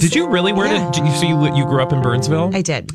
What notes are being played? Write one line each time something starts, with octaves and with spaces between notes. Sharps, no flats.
F3 B4
D3
G#2 G3 G4